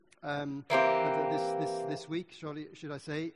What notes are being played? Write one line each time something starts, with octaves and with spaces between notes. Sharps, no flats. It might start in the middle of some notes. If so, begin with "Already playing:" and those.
E3 A#3 C4 G4